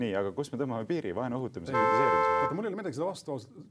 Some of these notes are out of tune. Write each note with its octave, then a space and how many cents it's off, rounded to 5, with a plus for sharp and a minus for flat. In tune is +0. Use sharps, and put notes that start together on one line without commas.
A4 +0 C5 +0